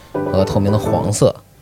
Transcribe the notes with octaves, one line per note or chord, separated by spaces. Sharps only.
G2 D3 G4 B4
G4 B4
A4
E2
D3
G4 B4
A2 E3 A4 D5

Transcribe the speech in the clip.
和透明的黄色，